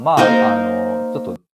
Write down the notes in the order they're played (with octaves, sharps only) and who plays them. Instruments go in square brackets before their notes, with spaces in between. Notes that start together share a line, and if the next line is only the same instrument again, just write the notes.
[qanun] A#3 D#4 A#4 C5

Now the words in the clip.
まあ、あの、ちょっと